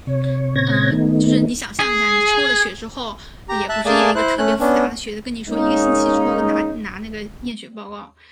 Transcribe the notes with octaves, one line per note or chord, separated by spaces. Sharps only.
C3 C#5
A#2 C#3 C4 C#5 G#6 A#6
D#3 A3 B3 D#4
G#4
G4 A#5
E5 A5 F#6
A3 A#3 G#4 D5 G#5 A5
E4 C5 F#6
A3 C#4 F#6
B3 C#4 D4
G#3 A#3 C#4 D#4